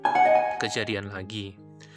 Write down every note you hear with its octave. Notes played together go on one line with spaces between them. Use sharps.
G#5
F#5
D#5
G#5